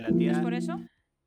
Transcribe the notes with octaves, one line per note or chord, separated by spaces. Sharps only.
F3 A#3 E4